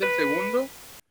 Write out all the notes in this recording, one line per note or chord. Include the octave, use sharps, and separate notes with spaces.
B4